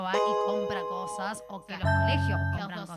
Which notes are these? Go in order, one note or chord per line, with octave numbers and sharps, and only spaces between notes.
G#4 B4 D#5 G#5 C6
F#2 C#3 E5 A5 G6